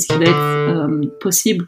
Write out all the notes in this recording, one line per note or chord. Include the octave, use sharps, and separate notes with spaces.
D#3
D3